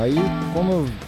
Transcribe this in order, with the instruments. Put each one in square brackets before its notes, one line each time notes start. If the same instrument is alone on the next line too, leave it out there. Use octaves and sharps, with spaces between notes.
[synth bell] E3 B3 D4 E5 A5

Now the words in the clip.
Aí, como eu